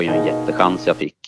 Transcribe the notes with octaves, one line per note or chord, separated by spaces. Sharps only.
B2 A#3 D#4 G#4